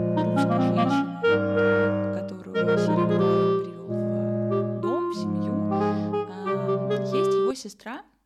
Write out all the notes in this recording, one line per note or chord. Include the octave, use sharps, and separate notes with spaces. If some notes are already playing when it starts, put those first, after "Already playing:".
Already playing: A#2 F3 G#3
D#4
C#4
A#3
C4
A#3
C4
C#4
G#2 G3 A#4
A#4
A#2 F3 G#3 A#4
A#4
G#4
D#4
F4
G#4
G4
A#2 G#3
G4
F4
G#2 F3 G#3
G4
G#4
G#4
C3 G3 G4
G4
G#4
G4